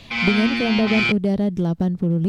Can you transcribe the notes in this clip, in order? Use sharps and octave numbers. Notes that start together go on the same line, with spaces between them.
A#2
A#2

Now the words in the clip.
dengan kelembaban udara 85